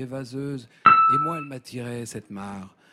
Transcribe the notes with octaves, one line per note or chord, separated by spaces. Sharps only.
E6